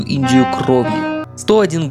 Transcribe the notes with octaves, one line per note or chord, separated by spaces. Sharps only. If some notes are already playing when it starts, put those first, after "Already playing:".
C4
D#4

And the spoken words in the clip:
Индию кровью. 101